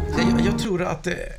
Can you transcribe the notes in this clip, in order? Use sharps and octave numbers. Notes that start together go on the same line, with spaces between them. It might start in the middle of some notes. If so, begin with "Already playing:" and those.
Already playing: D#2 G#4
D3 F3 A#3
D#2